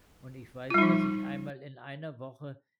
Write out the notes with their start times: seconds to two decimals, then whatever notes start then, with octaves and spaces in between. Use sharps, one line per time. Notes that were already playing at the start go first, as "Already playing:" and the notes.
0.70 F4
0.74 G3
0.78 D#4
0.82 F3